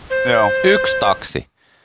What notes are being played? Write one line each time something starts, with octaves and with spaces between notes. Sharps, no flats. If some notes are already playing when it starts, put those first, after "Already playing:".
C5